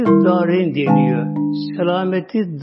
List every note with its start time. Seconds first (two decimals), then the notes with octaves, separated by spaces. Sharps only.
0.05 G3 E4 A#4 C6
0.86 D#3 G#3 D4 G#5 A5
1.36 D4